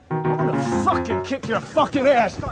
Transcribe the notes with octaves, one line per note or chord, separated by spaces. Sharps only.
B2 D#3
B2 D#3
B2 D#3
A#2 C#3
A#2
F2 G#2
F2
F#2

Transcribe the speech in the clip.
I'm gonna fucking kick your fucking ass.